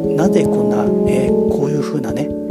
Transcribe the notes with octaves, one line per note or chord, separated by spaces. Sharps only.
D2 C#3 G#3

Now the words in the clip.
なぜこんな、え、こういうふうなね、